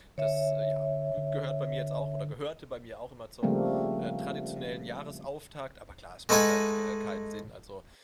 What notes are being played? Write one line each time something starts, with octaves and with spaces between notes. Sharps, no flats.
D3 C#5 E5
D3
C#3 F3 G3 A3 A#3 C4
G#3 A3 D#4 B4 F#5 G#5